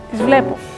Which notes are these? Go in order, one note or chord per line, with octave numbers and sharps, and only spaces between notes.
B2 G3 C#4 B4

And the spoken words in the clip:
Τις βλέπω,